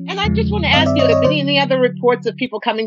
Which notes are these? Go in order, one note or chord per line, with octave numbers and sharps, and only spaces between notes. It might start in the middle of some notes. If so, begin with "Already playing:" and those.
Already playing: F3 C#4
E2 C#3 F3 G#3
G2 D#3 G3 C4 D#5 F5
D5 E5
C#5 D#5
C#5 D#5
D3 F#3 C5 D5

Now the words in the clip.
And I just want to ask you, have been any other reports of people coming